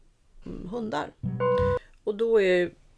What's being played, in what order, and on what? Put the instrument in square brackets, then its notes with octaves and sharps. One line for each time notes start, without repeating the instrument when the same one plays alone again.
[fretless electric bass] B2 F#3 G3
[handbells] B4 C6
[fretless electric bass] C2 F#2